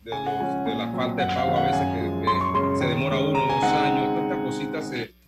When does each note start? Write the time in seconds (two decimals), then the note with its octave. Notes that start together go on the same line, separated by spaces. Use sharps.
0.12 C#3 G#5
0.26 F#5
0.39 F3 G#3 C#4 G#5
0.66 A#2 G#5
0.93 F#3 C4
1.20 F#2 F#5
1.38 F5
1.47 D#3 G#3 C#4
1.56 F#5
1.73 F#2 G#5
2.00 F3 G#3
2.27 F#2 C6
2.41 C#6
2.54 C#3 G#3 C#4 C6
2.81 D#3
3.08 G#3 C#4
3.34 C#3 A#5
3.50 G#5
3.62 G#3 C4 D#4 F#5